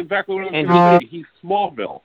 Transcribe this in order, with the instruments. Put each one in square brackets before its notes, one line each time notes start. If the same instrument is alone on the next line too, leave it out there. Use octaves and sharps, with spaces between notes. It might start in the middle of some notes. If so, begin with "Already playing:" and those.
[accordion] F3